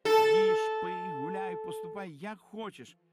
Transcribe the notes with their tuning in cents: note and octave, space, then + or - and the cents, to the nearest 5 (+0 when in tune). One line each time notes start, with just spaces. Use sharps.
A4 -10